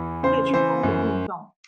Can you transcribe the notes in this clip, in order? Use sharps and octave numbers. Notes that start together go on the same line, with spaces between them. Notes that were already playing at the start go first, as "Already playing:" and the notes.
Already playing: E2 E3
C#3 C5
E3 C5
F#2